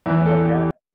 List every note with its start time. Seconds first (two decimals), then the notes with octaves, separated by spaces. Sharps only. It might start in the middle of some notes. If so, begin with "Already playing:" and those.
0.06 E2 E3 E4
0.26 A4
0.45 G4